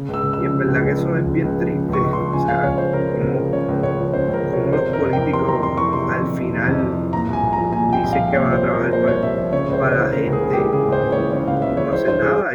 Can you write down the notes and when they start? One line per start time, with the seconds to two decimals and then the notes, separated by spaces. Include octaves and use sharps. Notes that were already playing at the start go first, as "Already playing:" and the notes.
Already playing: C#3
0.09 C#2
0.14 E6
0.23 C#2
0.33 F3 E6
0.53 C#3
0.68 C#2
0.84 C#2
0.99 F3
1.13 C#3
1.29 C#2
1.44 C#2
1.58 F3
1.73 C#3
1.89 C#2 C#6
2.03 C#2
2.13 F3 C6
2.33 C#3 G#5
2.48 C#2 F5
2.64 C#2 C#5
2.78 F3 C5
2.93 C#3 A#4
3.09 C#2
3.23 C#2
3.38 F3
3.53 C#3 C#5
3.69 C#2
3.83 C#2 C#5
3.99 F3
4.13 C#3 C5
4.28 C#2
4.33 A#4
4.43 C#2
4.53 F3 C#5
4.73 C3 C5
4.88 F2
4.93 A#4
5.03 F2
5.13 E3 G5
5.33 C3 C6
5.48 F2 A#5
5.63 F2 C6
5.77 E3 C#6
5.93 C3 C6
6.08 F2
6.23 F2
6.38 E3
6.54 C3
6.68 F2
6.83 F2
6.98 E3
7.13 A#2 A#5
7.29 C2 G#5
7.43 C2
7.53 A#5
7.58 F3
7.72 A#2 G#5
7.88 C2 G5
8.03 C2
8.13 F5
8.18 F3
8.33 A#2 C#5
8.48 C2 C5
8.62 C2
8.73 F3 A#4
8.93 A#2 C5
9.08 C2 C#5
9.23 C2 E5
9.38 F3 E5
9.52 C#3 C#5
9.68 C#2 C5
9.83 C#2
9.93 C5
9.98 E3
10.12 C#3 A#4
10.27 C#2
10.33 G#4
10.43 C#2
10.53 E3 G4
10.73 C#3 G#4
10.88 C#2 C5
11.03 C#2
11.12 C#5
11.18 E3
11.33 C#3 C#5
11.47 C#2 F5
11.62 C#2 E5
11.77 E3 C#5
11.92 E3 C5
12.07 G2 C5
12.22 E3 G#4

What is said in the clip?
Y en verdad que eso es bien triste, o sea, como, como los políticos al final dicen que van a trabajar para, para la gente y, y no hacen nada.